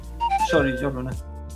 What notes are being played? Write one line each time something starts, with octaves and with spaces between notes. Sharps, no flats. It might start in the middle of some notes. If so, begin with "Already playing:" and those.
A#5
G5
A5
C5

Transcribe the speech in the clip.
Sorry, Γιώργο, ναι.